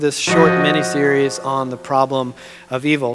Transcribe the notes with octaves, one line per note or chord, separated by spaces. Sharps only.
F3 F#4 D#5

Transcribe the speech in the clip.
this short mini series on the problem of evil.